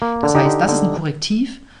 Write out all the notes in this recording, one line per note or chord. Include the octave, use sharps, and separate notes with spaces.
A#3
D3
D#4 G4
D3
D3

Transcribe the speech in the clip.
Das heißt, das ist ein Korrektiv